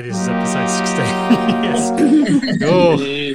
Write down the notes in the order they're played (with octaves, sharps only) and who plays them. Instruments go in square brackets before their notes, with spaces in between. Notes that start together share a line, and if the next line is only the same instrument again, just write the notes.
[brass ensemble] F#3 A#3 [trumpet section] D#4 F4 G4